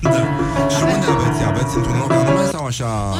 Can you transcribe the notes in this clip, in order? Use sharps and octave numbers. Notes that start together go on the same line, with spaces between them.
C#3 E4
D2
E3
D2 C#4
C#3
E4
D2
E3 A#4
D2
C#3
D2
E3
D2
C#3 E4
G3 C#4